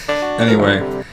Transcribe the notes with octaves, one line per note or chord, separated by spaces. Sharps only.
D4
F#4
G#2 F3 F#3 A#4
D3
C3 G3